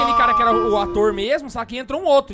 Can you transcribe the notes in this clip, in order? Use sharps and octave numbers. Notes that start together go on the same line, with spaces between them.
D6
F4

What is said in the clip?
aquele cara que era o ator mesmo, só que entrou um outro.